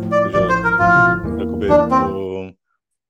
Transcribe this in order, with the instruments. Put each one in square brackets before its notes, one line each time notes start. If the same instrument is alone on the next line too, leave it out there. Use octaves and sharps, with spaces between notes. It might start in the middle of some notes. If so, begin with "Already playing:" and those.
Already playing: [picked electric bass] A2 F3
[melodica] D5
[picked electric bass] A1 A2 F3 [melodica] D5
[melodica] C5
A#4
[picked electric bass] A1 A2 F3 [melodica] F4
[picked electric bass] E2 E3 G3 A#3
[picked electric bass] E2 E3 G3 A#3 [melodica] D4
[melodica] C4